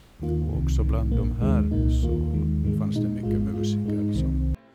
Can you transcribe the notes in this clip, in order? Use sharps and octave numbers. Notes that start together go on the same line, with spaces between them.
D#2 D#3 A#3 F4
C2 C3 D#3
C2 C3 D#3
A#1 A#2 A#3
D#2 D#3 G#3
C2 A#2 A#3 D#4
D#2 D#3 A#3 F4
D#2 D#3 G#3
G#2 D#3 G#3
A#2 G#3 D#4
G#1 G#2 G#3 F4
G#2 G#3 F4
G#2 G#3 D#4
C2 C3 D#3 C4